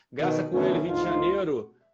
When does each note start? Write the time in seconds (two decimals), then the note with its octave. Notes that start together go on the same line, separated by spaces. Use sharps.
0.20 B2 D#3
0.52 F#2 B2 D3 E3 A3 C#4
0.88 D2 G#2 D#4 F4